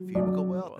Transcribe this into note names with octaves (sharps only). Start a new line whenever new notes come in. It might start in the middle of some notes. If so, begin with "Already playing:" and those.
Already playing: F#3
F#3 D5